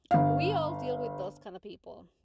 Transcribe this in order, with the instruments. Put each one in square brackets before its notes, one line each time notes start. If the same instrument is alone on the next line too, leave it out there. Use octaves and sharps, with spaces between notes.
[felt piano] G1 F5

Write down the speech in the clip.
we all deal with those kind of people.